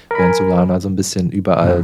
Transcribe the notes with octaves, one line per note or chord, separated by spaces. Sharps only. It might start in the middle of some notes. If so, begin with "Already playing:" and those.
A#4 G#5 B5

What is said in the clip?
während Solana so ein bisschen überall ja.